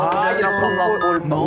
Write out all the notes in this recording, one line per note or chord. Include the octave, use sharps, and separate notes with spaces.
G#6
A6
B5
D#6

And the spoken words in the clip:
Ah, Ay, no no, como pulpo.